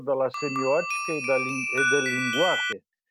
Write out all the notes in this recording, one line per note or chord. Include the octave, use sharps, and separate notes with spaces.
D6
D6
D#7
D7
E7
F#6
B6
G7